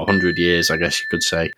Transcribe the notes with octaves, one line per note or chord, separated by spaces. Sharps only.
A6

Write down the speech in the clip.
of hundred years, I guess you could say.